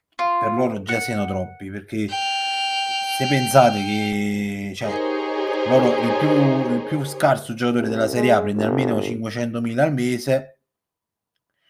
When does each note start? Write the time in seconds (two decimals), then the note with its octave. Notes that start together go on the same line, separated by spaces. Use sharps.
0.19 F4
0.89 F#5
2.10 G5 F6
4.83 D#4 G4 G#4 A#4 C5 C#5
7.79 C2
8.16 G#3
8.56 G1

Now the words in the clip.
per loro già siano troppi, perché se pensate che cioè loro il più il più scarso giocatore della Serie A prende almeno 500.000 al mese